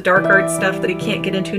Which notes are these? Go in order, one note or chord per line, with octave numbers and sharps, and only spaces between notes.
E3 D5
E5
D5
G3
E3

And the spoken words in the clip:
dark art stuff that he can't get into